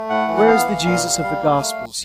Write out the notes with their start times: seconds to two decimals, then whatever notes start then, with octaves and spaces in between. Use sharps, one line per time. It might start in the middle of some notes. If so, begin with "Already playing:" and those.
Already playing: A3
0.09 A2 F#5
0.28 E3
0.37 F#5
0.47 B3 F5
0.66 E3
0.85 A#2 F5
1.04 G3
1.22 G3
1.41 A#3
1.59 A3